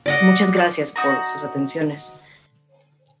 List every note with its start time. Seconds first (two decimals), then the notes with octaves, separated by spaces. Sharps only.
0.06 D5 D#5 F#5
0.96 D#4 F#4 A#5